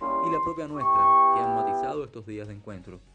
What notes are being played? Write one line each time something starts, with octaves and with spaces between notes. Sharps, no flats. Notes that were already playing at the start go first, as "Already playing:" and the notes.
Already playing: G3 A#3 C#4 E4 C6
B3 E4 G4 C#6